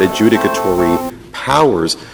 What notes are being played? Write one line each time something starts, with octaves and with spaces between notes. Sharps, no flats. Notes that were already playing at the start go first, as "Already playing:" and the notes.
Already playing: A3 A4
C4
A3 C5
C4 A4
A3 A4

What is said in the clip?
adjudicatory powers.